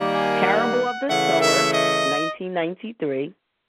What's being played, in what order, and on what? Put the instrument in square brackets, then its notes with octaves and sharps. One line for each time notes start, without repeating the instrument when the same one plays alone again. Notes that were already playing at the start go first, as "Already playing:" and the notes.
Already playing: [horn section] D#3 G3 A#3
G#5
F#5
C#3 E3 A3 F#5
E5
D#5